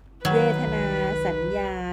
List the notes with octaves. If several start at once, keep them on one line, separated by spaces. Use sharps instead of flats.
D#3 F#3 B4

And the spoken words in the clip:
เวทนาสัญญา